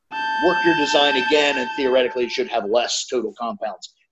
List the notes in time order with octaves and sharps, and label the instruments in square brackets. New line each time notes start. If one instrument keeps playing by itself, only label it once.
[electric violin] A5 G6